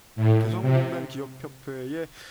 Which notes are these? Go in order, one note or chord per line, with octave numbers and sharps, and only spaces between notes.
A2
C3